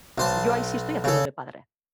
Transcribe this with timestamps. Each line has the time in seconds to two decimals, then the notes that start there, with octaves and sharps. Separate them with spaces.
0.18 B1 C5 A5
1.04 C#3 A4